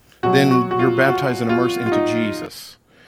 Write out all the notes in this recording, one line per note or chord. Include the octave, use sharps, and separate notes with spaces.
B2 F#3 F#4
F#4
F#4
F4
F#4
F4
F4
D#4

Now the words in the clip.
then you're baptized and immersed into Jesus.